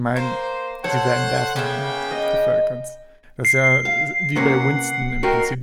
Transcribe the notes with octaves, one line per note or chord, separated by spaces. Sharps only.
A#3 C5
A4 C5 C#5 F#5
C#3 A#3 B3 E5 G5
D#5
C7
F5
C3 A#3 C#4 F#5
F#4 A#4 D#5 G5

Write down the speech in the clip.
meine, sie werden werfen, ne? die Falcons. Das ist ja wie bei Winston im Prinzip,